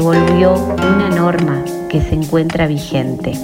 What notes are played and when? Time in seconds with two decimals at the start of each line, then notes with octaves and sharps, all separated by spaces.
0.13 E2 G4 C5
0.78 F3 C#4
1.32 F4